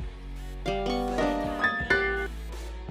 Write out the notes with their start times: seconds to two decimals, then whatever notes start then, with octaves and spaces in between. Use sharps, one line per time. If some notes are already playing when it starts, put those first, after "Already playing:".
0.66 G3 F5
0.86 B3 C#6
1.18 A#3 D4 A#4 D#5
1.59 D#6 G#6 A6
1.90 G4 F#6 A6 C7